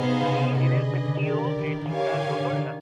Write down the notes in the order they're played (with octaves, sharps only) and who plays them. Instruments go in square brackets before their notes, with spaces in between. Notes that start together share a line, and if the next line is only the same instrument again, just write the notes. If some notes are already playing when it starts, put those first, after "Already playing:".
Already playing: [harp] C3 [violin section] B3 D#4 G#4 C5 F5
[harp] C#3
[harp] C3 [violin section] G#4 B4 D#5
[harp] D3
D3
[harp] D#3 [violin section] G4 A#4 D5
[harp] D3
E3
D#3
D#3
[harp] E3 [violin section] G4 A#4 C#5 F5 G#5
[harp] D3
D#3
D3
D3
D#3